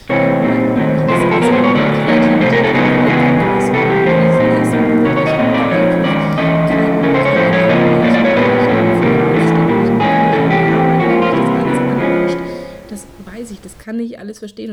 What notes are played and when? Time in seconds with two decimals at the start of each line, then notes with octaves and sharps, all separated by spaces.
0.09 C3 E3 G#3 C4 C#5
0.43 A#2 G3 C4 D#4
0.76 D#3 F#3 A3 C4
1.08 C3 F3 G#3 C5
1.20 B4
1.31 A4
1.41 A#2 F#3 B3 A#4
1.52 C5
1.64 C#5
1.75 D3 F#3 A3 D4 D5
2.08 F3 A#3 D#4 C#5
2.41 C3 E3 A3 C5
2.53 A#4
2.63 A4
2.74 C#3 F#3 B3 D#4 G#4
3.07 C#3 E3 G#3 B3 D4 G#4
3.40 B2 G3 B3
3.73 C3 E3 G3 A4
3.90 G4
4.05 E3 A3 C#4 C5
4.38 A#2 G3 C4 D#4
4.73 B2 F#3 A#3 D#4
5.05 C3 D#3 F#3 C#5
5.16 C#5
5.27 D#5
5.39 A#2 F#3 A3 C4 D#5
5.54 D5
5.71 F3 G#3 C4 D#4 C#5
6.04 D#3 G#3 C#4 D5
6.38 E3 A3 C#4 D#5
6.70 D3 F3 A3 C#4
7.03 C#3 F3 A3 C#4 A#4
7.14 C5
7.25 C#5
7.36 A2 F3 A3 C5
7.53 C#5
7.69 C#3 F3 A#3 D#5
8.02 A2 F#3 A#3 D5
8.14 D5
8.25 C#5
8.36 A#2 G3 B3 D4 B4
8.68 A2 F3 A3 C#4
9.01 C3 D#3 G3 A#3
9.34 E3 A3 D4
9.68 A#2 G3 A#3
10.00 E3 G#3 C#4 G#4
10.33 C3 E3 A3 C#4 A4
10.50 G4
10.67 E3 A3 C4
10.99 F3 A#3 C#4 F#4
11.10 F4
11.22 F4
11.32 C3 E3 G3 A#3 E4
11.65 C#3 F#3 B3 D4
11.98 F3 G#3 C#4